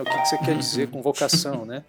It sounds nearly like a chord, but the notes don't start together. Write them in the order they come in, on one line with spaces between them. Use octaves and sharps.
D#5 A#5 F5 G5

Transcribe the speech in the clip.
O que, que você quer dizer com vocação, né?